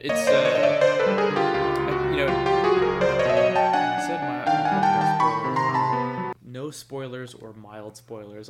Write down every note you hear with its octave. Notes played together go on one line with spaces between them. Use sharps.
A#3 C#5 D#5
C5 D5
D3
C#5 D#5
D3 D#5
D5 E5
D3 C5 D5
A4 B4
G3
G#4 A#4
D3
F4 G4
C#2 F4 G4
C#2
F#4
C#2
F#3 F4 G4
F4 G4
F#3
F#4 G#4
C#2
G#4 A#4
F#3 C5 D5
C#5 D#5
B2 E5
C#5 D#5
F#3
G5 A5
D4 F#5 G#5
D4
D4
D#3 F5 G5
F#5 G#5
G3
G5 A5
D#3
G5 A5
D#3 B5 C#6
C3
A#5 C6
C3
A5 B5
B3
F#3